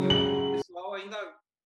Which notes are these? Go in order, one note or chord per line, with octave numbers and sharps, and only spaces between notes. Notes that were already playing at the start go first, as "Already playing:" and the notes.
Already playing: C#3 F#3
F#7